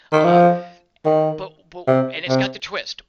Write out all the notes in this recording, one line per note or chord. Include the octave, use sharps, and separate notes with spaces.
D#3
F3
D#3
C3
C3